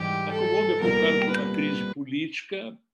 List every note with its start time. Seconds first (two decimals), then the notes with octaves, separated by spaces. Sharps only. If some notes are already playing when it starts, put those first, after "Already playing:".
Already playing: G#2 E3 G3 G4
0.30 A4
0.80 C2 A#2 G3 B3 A#4
1.30 B4